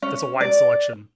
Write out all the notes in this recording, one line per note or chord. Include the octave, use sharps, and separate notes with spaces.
C#4
D5